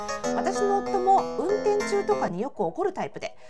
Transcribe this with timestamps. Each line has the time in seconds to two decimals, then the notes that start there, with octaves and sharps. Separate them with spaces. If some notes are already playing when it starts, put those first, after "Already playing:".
Already playing: G#3
0.09 C#5 D#5
0.24 E2 E5 F#5
0.55 B3
0.86 B2
1.18 E3
1.49 F2
1.80 A3 A#4 C5
2.11 C3